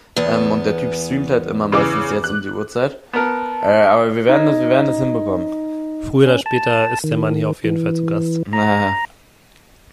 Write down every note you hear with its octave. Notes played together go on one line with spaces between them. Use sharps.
E2 B3
C#3 E3 D6
F#6
B3 A#4 A5
D#4 D#5
C#4
A5
D#3
E3
A#5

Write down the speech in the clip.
Ähm, und der Typ streamt halt immer meistens jetzt um die Uhrzeit. Äh, aber wir werden das, wir werden das hinbekommen. früher oder später ist der Mann hier auf jeden Fall zu Gast. Äh,